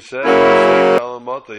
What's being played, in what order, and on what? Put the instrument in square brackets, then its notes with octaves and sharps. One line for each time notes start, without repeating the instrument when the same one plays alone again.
[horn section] F#2 C#3 F#3 A#3 C#4 E4